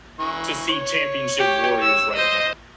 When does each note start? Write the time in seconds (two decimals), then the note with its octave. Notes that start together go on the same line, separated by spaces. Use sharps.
0.20 E3 C#6
0.69 C#5
1.38 G4
1.82 E6
2.15 C5 D#5